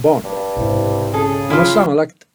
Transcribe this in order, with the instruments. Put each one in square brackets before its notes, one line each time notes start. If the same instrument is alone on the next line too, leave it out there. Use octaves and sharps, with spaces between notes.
[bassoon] G2
[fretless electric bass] B1 G#2 [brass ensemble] C3 E4
[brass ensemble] C#3 [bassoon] G#4 [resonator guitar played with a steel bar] A4
[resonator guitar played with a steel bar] E4 F4